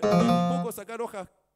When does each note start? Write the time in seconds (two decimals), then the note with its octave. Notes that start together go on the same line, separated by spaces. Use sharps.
0.03 G#2
0.11 F3
0.20 A#2
0.28 F3